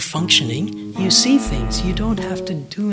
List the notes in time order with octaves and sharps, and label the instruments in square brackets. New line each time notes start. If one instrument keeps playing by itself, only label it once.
[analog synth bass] G#2
[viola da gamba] A2 [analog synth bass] A#3
[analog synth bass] F#1
F#3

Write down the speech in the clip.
functioning, you see things. You don't have to do